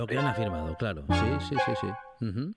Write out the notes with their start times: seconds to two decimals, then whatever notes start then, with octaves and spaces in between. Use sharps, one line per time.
0.17 C5 F5 A5
1.09 F2 D4 G#5 C#6 F6
1.54 C5 G5 G#5 C#6 F#6